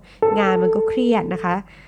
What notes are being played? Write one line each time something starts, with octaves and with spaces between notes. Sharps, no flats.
A4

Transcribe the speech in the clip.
งานมันก็เครียดนะคะ